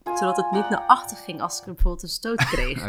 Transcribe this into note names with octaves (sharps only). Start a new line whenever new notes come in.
F4 G#5
D5 F#5 G5 A#5